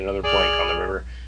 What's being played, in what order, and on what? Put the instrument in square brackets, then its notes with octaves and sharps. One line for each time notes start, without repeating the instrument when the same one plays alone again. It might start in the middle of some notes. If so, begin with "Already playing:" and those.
[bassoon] G#4 [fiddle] D5 F6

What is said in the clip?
another blank on the river